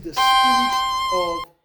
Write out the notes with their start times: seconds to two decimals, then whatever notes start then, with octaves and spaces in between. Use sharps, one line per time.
0.17 G5 C6
0.72 C6